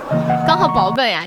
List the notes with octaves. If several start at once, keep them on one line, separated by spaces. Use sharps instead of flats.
C#3 E3 A#3 D#5
F#5
A#5
C#6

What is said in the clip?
刚好保本呀。